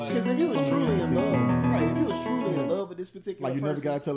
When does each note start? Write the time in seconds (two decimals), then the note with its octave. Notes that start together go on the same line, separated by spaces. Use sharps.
0.10 F#3
0.25 B3
0.40 E4
0.55 C#4
0.71 E3
0.87 E2
1.02 E2
1.18 C#4
1.34 B2
1.49 E2
1.64 B2
1.80 E4
1.96 E4
2.11 E4
2.26 A3
2.41 C#4
2.56 C#4